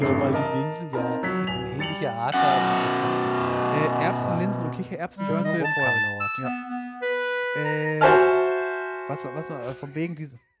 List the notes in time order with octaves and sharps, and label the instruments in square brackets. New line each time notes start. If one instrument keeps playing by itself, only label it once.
[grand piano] A1 G2 C3 A3 C7
A#4 D#5 A5
C4 D#4 F4 A#4 A5 A#5
F#3 B6
D1 G#5 B6 F7
G3 A6 C#7 F7 F#7
[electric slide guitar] B2 C#4 F#5
[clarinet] G3
D#5
A5
E6
B3
B3
B4
A#5
[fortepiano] F#4 C5 E5 G#5 A5 F6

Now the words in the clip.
nur, weil die Linsen ja eine ähnliche Art haben und so flach sind meist. Äh, Erbsen, Linsen und Kichererbsen Ich gehören zu den vorherigen. Ja. Äh, was, was, äh, von wegen diese,